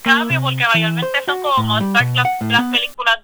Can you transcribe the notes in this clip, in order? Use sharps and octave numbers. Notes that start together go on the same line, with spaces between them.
A#3
C3
E3
C5
F#4
A2
G3
B2
F#5
A2
B3
D5